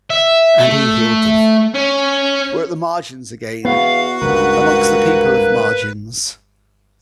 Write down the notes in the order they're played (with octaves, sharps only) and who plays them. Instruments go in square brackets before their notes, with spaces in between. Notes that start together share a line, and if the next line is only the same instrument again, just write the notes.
[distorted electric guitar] E5
A3
C#4
[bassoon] E2 [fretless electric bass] B3 [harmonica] F#4 [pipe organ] F5
[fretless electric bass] C#2 G2 [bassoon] A#3 [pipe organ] B4